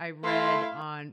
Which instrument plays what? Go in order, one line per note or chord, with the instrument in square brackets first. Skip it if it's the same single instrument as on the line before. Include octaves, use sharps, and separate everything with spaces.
[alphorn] A3 [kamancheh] E4 [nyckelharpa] F5 [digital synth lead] C6